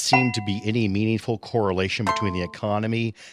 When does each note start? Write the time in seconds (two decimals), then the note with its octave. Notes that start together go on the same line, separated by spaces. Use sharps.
0.13 F#5 B5
2.07 A3 C6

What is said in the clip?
seem to be any meaningful correlation between the economy